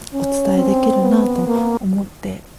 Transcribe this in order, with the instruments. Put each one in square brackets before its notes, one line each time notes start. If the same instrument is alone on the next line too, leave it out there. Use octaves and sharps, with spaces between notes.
[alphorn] C#4
C4
B3
A#3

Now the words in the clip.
お伝えできるなと思って